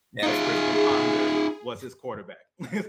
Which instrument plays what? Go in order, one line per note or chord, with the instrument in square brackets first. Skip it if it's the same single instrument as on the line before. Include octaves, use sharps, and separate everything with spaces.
[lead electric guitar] D#4 F4 [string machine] G#4